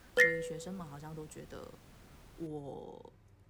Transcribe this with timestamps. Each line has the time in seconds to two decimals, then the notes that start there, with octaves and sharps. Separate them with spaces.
0.17 B4 A6 A#6 C7